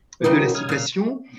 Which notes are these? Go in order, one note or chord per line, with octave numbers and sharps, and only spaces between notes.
C#3 G3 D#4
F#4 A#4
D#6 F6 G#6
A#2 F5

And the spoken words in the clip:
euh, de la citation.